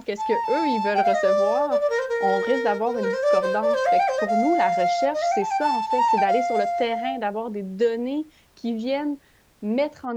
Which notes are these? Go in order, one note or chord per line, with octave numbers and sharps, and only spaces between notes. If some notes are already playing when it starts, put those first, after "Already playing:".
A5
A#5
A5
G5
F5
D#5
D5
D5
D5
A#4
C5
A#4
A#4
C5
A#4
C5
D5
C5
D5
C5
F5
G5
C5
D#5
F5
D#5
F5
G5
A5
G5
A5
A5
A#5
A5
G5
F5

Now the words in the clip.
qu'est-ce qu'eux, ils veulent recevoir, on risque d'avoir une discordance. Fait que pour nous, la recherche, c'est ça, en fait, c'est d'aller sur le terrain, d'avoir des données qui viennent mettre en